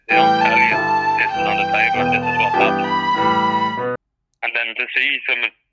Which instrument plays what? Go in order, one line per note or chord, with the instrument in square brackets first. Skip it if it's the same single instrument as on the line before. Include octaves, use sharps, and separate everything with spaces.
[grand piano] A2 E3 G3 [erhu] G5
[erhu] A5
[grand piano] G2 D3 G3 E4 [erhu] A5
[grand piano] G1 G2 E3 [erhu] G5
[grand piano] E1 E2 B2 B3
[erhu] A5
[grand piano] G2 E3 B3 D4 G4 [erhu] G5
[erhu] B5
[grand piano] A2 E3 G3
B2 B3